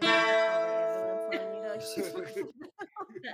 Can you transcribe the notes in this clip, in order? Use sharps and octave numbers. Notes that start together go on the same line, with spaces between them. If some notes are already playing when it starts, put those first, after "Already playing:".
A3 E4